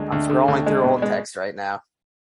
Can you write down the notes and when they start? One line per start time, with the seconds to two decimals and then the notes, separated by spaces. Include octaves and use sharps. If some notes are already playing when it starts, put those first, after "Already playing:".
Already playing: D2 G#3
0.12 D2
0.29 D3
0.48 D2
0.67 G#3
0.84 B2
1.02 G#3